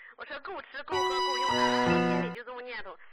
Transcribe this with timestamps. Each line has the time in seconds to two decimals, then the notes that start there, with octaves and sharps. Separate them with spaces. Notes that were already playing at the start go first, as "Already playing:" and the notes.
0.92 F#4 B5
1.49 B2 A#5
1.86 F3 E7